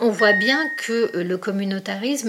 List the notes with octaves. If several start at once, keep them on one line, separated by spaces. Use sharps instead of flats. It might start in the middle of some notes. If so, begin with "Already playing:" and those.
A#6